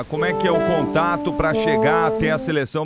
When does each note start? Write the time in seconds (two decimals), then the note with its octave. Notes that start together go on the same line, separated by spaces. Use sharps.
0.14 D3 G3 A4
0.49 E4
0.83 D4
1.52 A3
2.20 C4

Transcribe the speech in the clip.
a, como é que é o contato para chegar até a Seleção